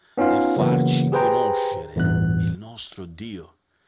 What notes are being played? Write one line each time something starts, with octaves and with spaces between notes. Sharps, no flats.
B3 C#4 D#4 F4 F5
C#3 E3 F#3 A#3 B3
G4 G#4 B4 C5 G5 A#5
A1 E2 G2 F#6